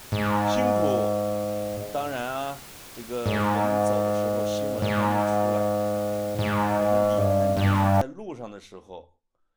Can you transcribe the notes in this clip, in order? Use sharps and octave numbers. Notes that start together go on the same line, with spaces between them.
G#2
G#2
G#2
G#2
G2
G2